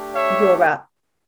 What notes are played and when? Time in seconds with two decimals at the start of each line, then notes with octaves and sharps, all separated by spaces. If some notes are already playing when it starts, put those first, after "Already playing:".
Already playing: A3 D4 G4
0.14 C#5 E5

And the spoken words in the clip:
you're at